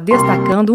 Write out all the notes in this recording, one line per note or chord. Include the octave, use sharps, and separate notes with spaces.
C3 G3 A#3 C6